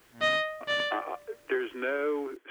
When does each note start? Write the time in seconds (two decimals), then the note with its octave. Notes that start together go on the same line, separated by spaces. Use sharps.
0.22 D#5
0.68 D5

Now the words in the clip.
Mm-hmm. Uh, there's no